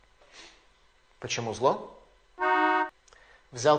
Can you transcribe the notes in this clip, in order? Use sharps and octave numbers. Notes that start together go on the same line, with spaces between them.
D#4 F#4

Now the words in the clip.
Почему зло? Взял